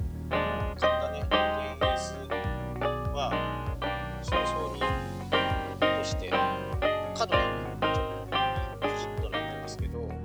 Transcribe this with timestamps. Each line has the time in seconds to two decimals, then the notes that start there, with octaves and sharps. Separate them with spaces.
0.32 F3 G#3 D4
0.82 C4 G4 C5 D#5
1.31 G#3 D#4 G4 C5 D#5
1.81 C4 G4 C5 D#5
2.31 G3 A#3 D4
2.81 D4 G#4 D5
3.31 D#3 G#3 D4
3.82 A#3 D4 G4
4.32 G#3 C4 F4 C5 D#5
4.81 C4 F4 G#4
5.32 D#3 G3 C4 G4 A#4
5.82 C4 D#4 A#4 D#5
6.32 D#3 G3 C4 F4 C5
6.82 D4 G#4 D#5
7.32 G#3 C4 F4 A#4 D5
7.82 C4 D#4 A#4
8.32 F3 C4 G4
8.82 G#3 D4 G#4
9.32 A#3 D#4 G4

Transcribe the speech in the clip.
もう買ったね 10S は 早々に落として角がねちょっとピキッとなってますけど